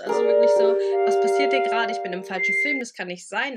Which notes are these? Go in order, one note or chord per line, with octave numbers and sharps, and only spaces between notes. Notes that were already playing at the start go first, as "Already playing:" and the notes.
G#4 A#4 D5
G4
F5
C7